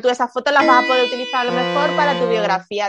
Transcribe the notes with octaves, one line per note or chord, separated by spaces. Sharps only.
C#4 E4 B4 D#5
F3